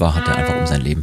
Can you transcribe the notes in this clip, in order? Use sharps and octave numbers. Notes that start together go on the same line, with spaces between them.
B3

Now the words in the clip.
war, hat er einfach um sein Leben